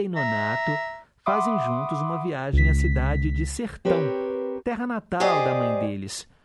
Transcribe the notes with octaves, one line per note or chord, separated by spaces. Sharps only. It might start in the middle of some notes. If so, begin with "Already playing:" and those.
E5 A#5
E5 F#5 B5 C6 D6 D#6
C#2 B6
C4 G4 A#4 B4 C#5
G4 G#4 C5 D5 D#5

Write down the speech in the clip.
e Nonato fazem juntos uma viagem à cidade de Sertão, terra natal da mãe deles,